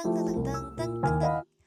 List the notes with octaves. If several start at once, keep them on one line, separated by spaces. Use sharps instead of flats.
F3 A3 E4 G4
C2
E6
A#2
D#2 G#5 F6
D#5 F5 F#5 B5